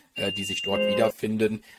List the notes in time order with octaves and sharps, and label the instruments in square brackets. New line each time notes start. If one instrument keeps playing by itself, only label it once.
[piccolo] F7
[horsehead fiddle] G#3 C5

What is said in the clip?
äh, die sich dort wiederfinden.